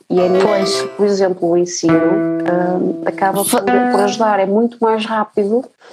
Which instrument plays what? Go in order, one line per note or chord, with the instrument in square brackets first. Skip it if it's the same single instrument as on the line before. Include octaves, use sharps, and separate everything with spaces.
[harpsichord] A#2 E3
[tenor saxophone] C#4
E4
[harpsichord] G4
[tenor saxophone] C3
[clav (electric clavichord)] E3
B3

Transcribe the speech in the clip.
E é nisso pois. que, por exemplo, o ensino um, acaba por, por ajudar, é muito mais rápido.